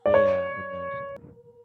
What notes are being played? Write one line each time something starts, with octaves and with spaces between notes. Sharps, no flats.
D5
C#5